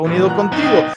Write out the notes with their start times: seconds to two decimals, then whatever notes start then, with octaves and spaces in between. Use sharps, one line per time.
0.04 G2 A#2 E3
0.28 F#5 A#5 F#6
0.52 B3 D#4
0.64 G5 D#6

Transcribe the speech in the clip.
unido contigo.